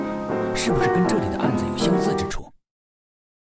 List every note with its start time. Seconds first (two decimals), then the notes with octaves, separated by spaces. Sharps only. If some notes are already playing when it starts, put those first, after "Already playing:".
Already playing: C#3 F3 G#3 C4 D#4
0.28 A2 F#3 A3 C4
0.66 A#2 F#3 A#3 G4
0.81 F#4
0.93 F4
1.04 B2 G3 C4 E4
1.42 C3 F3 G#3 B3
1.80 D#3 G3 A#3 E4
1.93 F#4
2.06 G4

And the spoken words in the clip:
是不是跟这里的案子有相似之处？